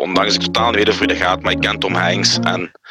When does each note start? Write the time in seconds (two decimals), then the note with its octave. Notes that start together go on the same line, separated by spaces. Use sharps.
0.14 F2 F3 C#4
0.58 F2 F3 C#4
1.01 D#2 D#3 C#4
1.45 D#2 D#3 C#4
1.89 A#2 F3 A#3
2.33 A#2 F3 A#3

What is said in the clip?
Ondanks ik totaal niet weet dat gaat, maar ik ken Tom Hanks. En